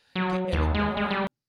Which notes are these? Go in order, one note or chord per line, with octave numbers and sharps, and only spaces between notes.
F#3
D#2
G#3
G#3
G3